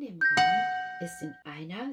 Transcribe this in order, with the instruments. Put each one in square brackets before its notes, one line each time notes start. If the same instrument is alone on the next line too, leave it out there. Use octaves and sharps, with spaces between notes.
[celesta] G6 A#6
[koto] F#5